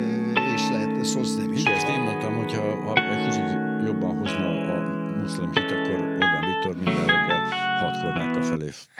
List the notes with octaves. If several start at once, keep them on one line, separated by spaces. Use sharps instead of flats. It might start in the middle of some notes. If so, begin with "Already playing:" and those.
Already playing: F#3 A3 C#4 G#4
D#3 A3 C#4 A4 A5
D#3 F#3 B3 G#4 G#5
D#3 A3 C#4 F#4 F#5
E3 G#3 C#4
E3 G#3 C#4 A4 A5
G#4 G#5
A4 A5
C#3 F#3 A3
G#4 G#5
A4 A5
F#4 F#5
E3 B3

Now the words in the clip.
és lehet szozdem is. Igen, ezt én mondtam, hogy ha, ha egy kicsit jobban hozna a muszlim hit, akkor Orbán Viktor minden reggel hatkor Mekka felé